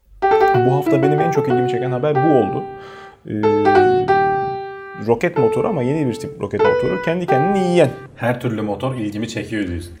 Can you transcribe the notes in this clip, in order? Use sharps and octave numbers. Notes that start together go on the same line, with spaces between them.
G4
A4
G4
F#4
E4
F#4
G4
A4
F#4
G4
A4
G4
F#4
G4
A4
A4
B4
G4